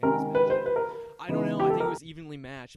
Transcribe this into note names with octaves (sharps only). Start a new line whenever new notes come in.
C3 D#3 G#3 C#4 A#4
B4
C5
B4
A#4
C#3 E3 G#3 B3 D#4
G4
A4
A#4